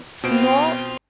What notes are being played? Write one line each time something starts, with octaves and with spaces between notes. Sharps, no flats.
B2 C4 F4 C5 D7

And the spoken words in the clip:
no,